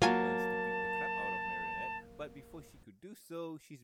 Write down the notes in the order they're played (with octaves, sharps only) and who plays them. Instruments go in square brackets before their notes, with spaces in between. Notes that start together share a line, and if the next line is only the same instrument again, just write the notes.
[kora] F#3 [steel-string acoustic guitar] A#3 [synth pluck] F4 G#5 D#7 [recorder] A5